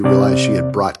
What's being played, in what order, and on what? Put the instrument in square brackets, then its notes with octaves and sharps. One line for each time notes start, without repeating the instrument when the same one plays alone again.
[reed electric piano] C3 D5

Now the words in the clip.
realized she had brought